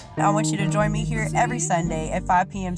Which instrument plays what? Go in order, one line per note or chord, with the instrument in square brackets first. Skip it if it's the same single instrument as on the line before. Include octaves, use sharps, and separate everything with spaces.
[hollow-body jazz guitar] D#3 D#4
D#3 D#4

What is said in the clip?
I want you to join me here every Sunday at 5 p.m.